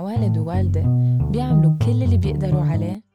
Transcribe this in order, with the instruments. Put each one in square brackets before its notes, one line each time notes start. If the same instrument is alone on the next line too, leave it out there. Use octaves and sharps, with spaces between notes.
[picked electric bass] A2
F#1
B2
D2
D#3
A2
F#2
D2
D3
G#2